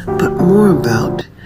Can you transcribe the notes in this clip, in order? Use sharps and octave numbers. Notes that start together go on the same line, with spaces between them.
D2 G4
D3 F3
D2
D3 F3